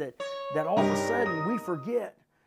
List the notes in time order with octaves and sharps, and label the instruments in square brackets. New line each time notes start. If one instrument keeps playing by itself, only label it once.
[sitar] C#5
[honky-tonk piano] G2 G4 [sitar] D#4 A#4
[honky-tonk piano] D#6